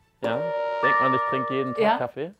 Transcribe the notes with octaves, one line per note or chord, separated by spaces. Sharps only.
A#4 D5
D6 A6 A#6